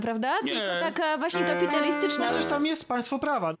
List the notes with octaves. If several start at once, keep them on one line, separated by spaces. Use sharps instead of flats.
F3
D4
E2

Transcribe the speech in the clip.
prawda? Nie. Tylko taka właśnie kapitalistyczna. No, Chociaż tam jest państwo prawa.